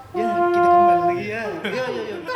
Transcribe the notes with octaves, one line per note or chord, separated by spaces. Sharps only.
F4